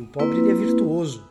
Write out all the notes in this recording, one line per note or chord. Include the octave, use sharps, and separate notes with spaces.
A#3 C4 E4 B4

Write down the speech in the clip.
O pobre ele é virtuoso.